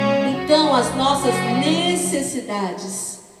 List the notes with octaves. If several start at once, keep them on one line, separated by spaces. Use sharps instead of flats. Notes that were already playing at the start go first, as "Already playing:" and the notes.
Already playing: B2 G#3 C#4 C#5
C#3 F#3 F#4
D#4
C#3 F#3 F#4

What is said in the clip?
então as nossas necessidades,